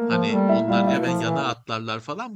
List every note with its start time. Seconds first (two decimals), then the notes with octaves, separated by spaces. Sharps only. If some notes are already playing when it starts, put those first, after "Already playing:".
Already playing: A3 A#3 A#4
0.11 F3
0.30 G3 A3 A4
0.49 E4 E5
0.68 G3 F4 F5
0.87 E4 E5
1.06 F3
1.25 E3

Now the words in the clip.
Hani onlar hemen Evet. yana atlarlar falan.